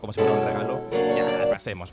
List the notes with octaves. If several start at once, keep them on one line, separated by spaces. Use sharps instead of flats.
B2 G#3 C#4 E4 A4
C#3 F#3 A#3 D4 A#4
C#5
D5